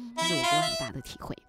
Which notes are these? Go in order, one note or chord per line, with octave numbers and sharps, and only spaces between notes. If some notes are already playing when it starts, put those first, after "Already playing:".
E4
F4
E5